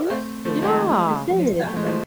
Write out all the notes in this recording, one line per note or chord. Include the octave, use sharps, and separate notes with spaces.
A3 C4
F3 A3
G#3
A3
G#3
F3 A3